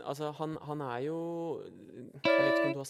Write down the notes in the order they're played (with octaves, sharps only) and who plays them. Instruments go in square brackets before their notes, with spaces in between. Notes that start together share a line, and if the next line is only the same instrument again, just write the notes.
[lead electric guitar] E4 [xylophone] C#5 F6 [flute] D5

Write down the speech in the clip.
altså, han, han, er jo Jeg vet ikke om du har